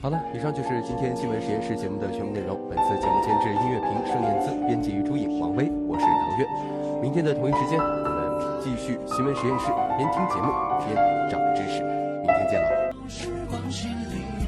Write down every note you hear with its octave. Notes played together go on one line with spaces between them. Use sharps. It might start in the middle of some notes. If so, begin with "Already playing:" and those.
F2 C#3 F3 A#3 G#5
A5
G3 B3 D#4 G4 C5
A5
A#5
A#5
A5
A5
G#5
G5
F#5
F5
D#3 F#3 A3 D4 F#5
F#5
A#5
A5
A#5
D3 G3 C4
B5
E6
E6
C3 D#3 G3 C4
D#6
C#6
C6
B5
F5
F#5
A5
B5
C6
D6
C#6
D3 G3 C4 F#5
F5
E5
D#5
C5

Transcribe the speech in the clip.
好了，以上就是今天新闻实验室节目的全部内容。本次节目监制音乐评盛燕姿，编辑朱颖、王威，我是唐月。明天的同一时间，我们继续新闻实验室，边听节目边长知识。明天见了。时光洗礼，